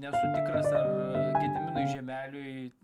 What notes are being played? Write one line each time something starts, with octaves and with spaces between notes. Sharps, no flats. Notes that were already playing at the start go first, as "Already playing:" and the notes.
F5
D3
E5
D3 D#5
D5
D#5
G3
D3 E5
G#5
D3
G5
C#3 F5